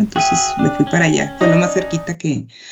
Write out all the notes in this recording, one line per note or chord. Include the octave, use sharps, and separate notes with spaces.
F#4 G#4 E5 G5 D#7
D4
C#4
D4 D#4 D#5